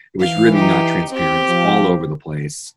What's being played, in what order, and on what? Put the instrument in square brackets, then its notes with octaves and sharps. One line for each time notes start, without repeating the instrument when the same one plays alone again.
[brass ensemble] E3 [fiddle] F5
[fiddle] D#4 G4
C4 G4
[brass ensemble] F3